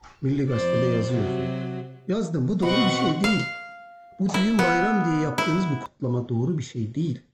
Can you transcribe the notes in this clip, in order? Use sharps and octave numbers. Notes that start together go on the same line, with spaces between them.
F2 C5 D5
C3 F#3 F#4
B2 C4 B4 F#5 C#6
F5
E4
B3
E4